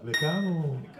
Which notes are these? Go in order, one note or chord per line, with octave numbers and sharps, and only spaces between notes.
A#6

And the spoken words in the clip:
לכאן או...